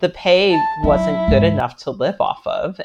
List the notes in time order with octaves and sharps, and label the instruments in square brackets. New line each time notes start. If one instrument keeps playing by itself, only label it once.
[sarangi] A5
[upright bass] F#3 D#4 [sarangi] E4
[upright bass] C#2 G#2